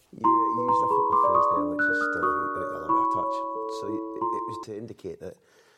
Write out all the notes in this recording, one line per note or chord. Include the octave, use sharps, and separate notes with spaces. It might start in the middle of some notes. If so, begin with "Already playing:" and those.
E4 A#5 C6
B4
A#5 C6
G#4 B5 C#6
C6 D6
D5
C#6 D#6
D4
E6 F#6
A#4
D#6 F6
F#4 C#6 D#6
C#5
E4 B5 C#6
C#5
A4
E4
F4 A#5 C6